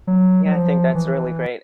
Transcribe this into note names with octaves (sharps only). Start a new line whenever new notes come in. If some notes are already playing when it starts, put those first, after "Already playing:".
F#3
F#3
F3
E3